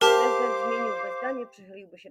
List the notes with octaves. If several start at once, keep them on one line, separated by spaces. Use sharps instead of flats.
G4 A#4 C5 F5 A5 D6